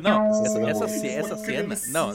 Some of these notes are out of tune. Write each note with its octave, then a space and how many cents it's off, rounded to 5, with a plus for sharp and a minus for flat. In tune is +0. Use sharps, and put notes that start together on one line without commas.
A3 -45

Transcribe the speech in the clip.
Não, Essa essa, cena é essa, Tipo, essa cena. Não,